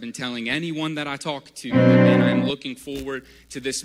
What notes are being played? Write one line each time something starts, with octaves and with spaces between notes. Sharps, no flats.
B2 F#3 C4 D4